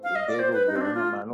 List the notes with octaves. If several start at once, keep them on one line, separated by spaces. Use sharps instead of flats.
F5
D#5
D5
C5
B4
D#4
C4
D4
F4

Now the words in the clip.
dedos de una mano.